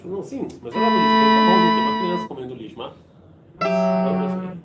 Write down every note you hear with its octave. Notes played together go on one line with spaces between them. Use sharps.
A3 B5
F#3 G4 E5